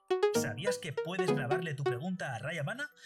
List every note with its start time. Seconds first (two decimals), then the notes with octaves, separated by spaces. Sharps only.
0.10 F#4
0.23 G#4
0.35 G#2 D#3 A#3 A#4
0.67 B4
0.97 A#4
1.19 F#4
1.28 C#3 F3 G#3 B3 G#4
1.51 F#4
1.86 F#4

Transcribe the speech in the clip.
¿Sabías que puedes grabarle tu pregunta a Raya Habana?